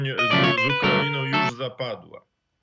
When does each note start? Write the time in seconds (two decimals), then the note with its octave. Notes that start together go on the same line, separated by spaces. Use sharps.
0.19 D#5
0.31 F#2 C#3 F3 A3 D5
0.44 C#5
0.58 C5
0.70 B4
0.82 G2 D3 F#3 A3 A#4
1.33 F#3 A3 A4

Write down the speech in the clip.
z, z Ukrainą, już zapadła.